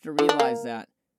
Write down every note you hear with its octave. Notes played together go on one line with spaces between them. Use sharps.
D3
D4
A#3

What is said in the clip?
to realize that